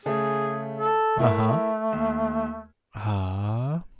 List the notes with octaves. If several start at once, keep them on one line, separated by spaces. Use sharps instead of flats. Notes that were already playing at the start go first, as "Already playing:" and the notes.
C#3 A3 G#4
A4
A3 E4 A#4 E5
D#2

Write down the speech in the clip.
Uh huh. Uh,